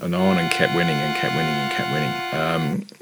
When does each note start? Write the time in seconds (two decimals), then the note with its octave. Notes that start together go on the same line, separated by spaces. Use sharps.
0.17 F4 F#5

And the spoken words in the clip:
and on and kept winning and kept winning and kept winning. Um,